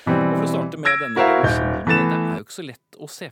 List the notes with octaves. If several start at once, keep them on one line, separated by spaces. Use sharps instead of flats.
B2 E3 G3 C4
E6 G#6 A#6 D7
E4 F#4 A#4 C5 E5 F5
D#1 G6
E3 A3 B3 A6 E7